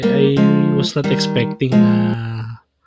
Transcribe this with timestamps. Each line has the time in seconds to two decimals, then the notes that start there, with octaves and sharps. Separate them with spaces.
0.03 G3 A#3
0.36 F3 G#3
1.04 D#3 G3
1.72 F3 G#3